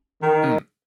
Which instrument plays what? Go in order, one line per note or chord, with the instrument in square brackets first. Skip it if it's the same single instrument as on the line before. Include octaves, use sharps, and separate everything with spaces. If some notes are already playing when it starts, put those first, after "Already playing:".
[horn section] D#3